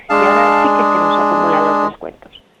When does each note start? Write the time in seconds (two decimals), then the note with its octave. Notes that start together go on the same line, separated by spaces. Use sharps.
0.09 G#3 D4 G#4 F5 A5